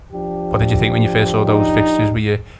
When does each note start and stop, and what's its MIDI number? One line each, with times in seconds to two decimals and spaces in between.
0.11 2.17 53
0.11 2.17 62
0.11 2.17 67
1.48 2.13 63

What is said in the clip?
what did you think when you first saw those fixtures? Were you